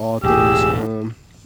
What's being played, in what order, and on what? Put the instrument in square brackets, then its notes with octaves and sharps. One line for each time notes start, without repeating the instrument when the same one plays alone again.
[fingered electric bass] E1 A1 [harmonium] G4 G#4 [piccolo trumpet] E6